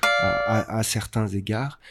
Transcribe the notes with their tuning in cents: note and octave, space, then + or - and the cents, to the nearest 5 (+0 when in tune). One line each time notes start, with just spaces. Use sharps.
D5 -15 F5 +0